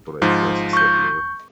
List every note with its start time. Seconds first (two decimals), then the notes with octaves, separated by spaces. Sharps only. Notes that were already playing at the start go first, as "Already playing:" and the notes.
0.22 G#2 F3
0.73 C#6 G6